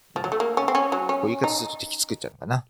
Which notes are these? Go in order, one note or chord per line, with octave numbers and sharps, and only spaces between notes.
F3
F#3
A3
A#3
C#4
C4
C#4
F#3
C#4
D#4